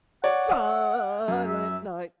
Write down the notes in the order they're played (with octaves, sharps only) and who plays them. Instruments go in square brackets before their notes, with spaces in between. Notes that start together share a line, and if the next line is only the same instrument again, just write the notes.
[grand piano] C#5 D5 [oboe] F#5
[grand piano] F#2
[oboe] E5